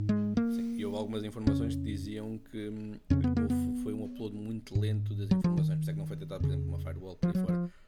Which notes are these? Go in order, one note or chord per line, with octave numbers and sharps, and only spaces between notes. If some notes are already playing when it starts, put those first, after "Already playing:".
Already playing: G#2
G#3
A#3
F2 C#3 C#4
F2 C#3 C#4
B3
A#3
B3
G#2
F#3
F3
D#3
F2 C#3
F3
F#3
F3